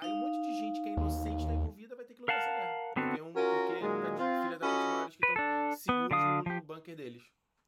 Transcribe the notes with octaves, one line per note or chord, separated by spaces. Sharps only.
D#4 F5
D#2
A#4 F5 F#5 A5
D3 B3 C4 F#4 A4
C#4 F4 F#4 A#4
A#2 D#3 F#3 G#3
C4 F4
C#4 F4 F#4 A4 D#5 B5
B4
D4 A4
B3
D3 D4 F5 D#6
F3 G4